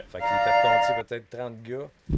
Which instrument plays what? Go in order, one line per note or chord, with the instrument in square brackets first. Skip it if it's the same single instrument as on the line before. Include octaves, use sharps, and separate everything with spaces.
[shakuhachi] D5 [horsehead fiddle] F5 [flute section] A#5